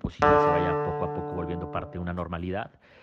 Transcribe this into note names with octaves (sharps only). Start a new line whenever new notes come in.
D3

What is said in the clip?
posible, se vaya poco a poco volviendo parte de una normalidad,